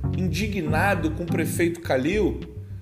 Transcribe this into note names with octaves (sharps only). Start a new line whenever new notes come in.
F#2 C#3 F#3
G#2 E3 G3 A#3
A2 E3 G3 C4